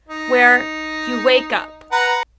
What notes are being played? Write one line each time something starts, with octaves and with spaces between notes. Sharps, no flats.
D#4
B4 F#5 A#5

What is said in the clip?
where you wake up.